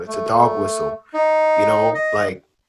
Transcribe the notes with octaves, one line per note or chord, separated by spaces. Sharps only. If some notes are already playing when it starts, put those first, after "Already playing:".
A3
D#4
D#5